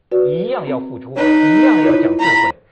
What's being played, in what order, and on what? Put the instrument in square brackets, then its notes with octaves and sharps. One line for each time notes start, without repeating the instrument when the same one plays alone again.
[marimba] F#4 B4 D5
C4
[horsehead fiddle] D#4 B4 [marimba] C#5
[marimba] E4 F4 C#5
[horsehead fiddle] A#5 B5